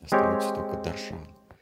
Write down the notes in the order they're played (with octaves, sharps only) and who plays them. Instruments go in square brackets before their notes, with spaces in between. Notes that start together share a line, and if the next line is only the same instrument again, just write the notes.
[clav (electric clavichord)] G#3 C4 G4 C#5